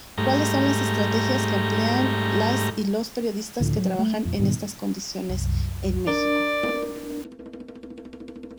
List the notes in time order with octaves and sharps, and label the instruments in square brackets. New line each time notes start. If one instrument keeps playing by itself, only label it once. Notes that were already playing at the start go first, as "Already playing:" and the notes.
[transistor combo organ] G#2 G3 A3 A#5
[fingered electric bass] C#2 A2 D3 F3
F#3
A3
F2 A#2
G#2 B2 D#3
[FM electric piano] C2 F#2
[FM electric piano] D4 A#4 [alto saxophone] D5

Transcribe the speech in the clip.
cuáles son las estrategias que emplean las y los periodistas que trabajan en estas condiciones en México.